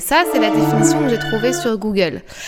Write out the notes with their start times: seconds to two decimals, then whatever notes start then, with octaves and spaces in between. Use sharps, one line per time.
0.15 D#4 A4 D5 E5 F5
0.50 D3 E4 F#5
0.93 F#6 A6
1.34 F4